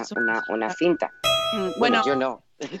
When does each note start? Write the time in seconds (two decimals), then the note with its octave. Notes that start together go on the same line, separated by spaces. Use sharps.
0.16 F#6 G#6
1.24 E5 D#6 D#7
1.66 B4
1.89 G5 D#6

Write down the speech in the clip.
una, cinta. una cinta. Mm, Bueno, Bueno, yo no,